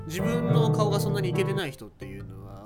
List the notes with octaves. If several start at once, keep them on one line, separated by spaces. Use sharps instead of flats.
A#1 E3 G3 D6 F#6 B6
B2 D3 D#3 A3 A#3
G3 E4 F#4